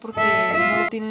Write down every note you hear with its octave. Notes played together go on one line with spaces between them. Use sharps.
A4 E5
F4 E5